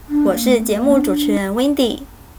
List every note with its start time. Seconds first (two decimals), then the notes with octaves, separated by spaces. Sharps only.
0.09 D4
0.26 A#3
0.43 A3
0.63 C4
0.67 A#3
0.93 D4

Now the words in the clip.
我是节目主持人 w i n d y